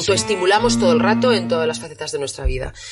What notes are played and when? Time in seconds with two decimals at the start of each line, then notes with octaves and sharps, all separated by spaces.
0.14 A3
0.58 A#2 A#3